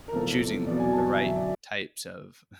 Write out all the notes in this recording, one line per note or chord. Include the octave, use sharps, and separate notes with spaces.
A#4
E2 C3 F3 A4
E2 B2 F#3 D5
G#5
A5
G#5
F#2 D3 F#3 E5
D5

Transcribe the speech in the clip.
choosing the right types of